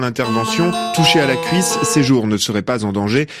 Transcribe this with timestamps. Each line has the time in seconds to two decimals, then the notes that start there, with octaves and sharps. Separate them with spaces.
0.24 A3
0.48 A3
0.73 F4
0.97 E3
1.21 E3
1.46 A#3
1.70 A3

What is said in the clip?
l'intervention. Touché à la cuisse, ses jours ne seraient pas en danger.